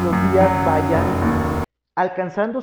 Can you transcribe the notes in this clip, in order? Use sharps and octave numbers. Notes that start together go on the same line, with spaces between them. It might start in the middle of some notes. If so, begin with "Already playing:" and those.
Already playing: F#2
F#2
F#3
F#2
F1
D#2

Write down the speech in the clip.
los días vayan alcanzando